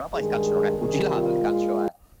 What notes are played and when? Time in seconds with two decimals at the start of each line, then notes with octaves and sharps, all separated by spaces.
0.13 G2 D#3 G#3 G#4
0.77 C3 D#3 G3 G#4
1.09 F4
1.40 A#2 G#3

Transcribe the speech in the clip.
Ma poi il calcio non è pugilato, il calcio è,